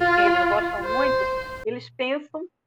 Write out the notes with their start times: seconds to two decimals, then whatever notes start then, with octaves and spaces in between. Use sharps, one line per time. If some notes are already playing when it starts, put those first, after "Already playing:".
Already playing: F4
0.84 C5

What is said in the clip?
de quem eles gostam muito, eles pensam,